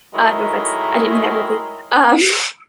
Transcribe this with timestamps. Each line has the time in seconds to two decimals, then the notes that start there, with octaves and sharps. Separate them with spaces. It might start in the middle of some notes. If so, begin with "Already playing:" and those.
0.14 D#3 F#3 G#3 A3 E4 A#4